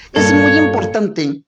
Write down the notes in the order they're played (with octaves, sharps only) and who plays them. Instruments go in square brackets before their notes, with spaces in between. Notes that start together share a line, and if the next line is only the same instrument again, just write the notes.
[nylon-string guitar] G2 A#2 A#3 [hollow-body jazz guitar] A4 [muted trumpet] C#5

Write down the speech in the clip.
Es muy importante